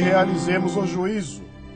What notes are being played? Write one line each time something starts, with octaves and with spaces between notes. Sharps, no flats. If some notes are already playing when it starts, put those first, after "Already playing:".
E3 F3 C4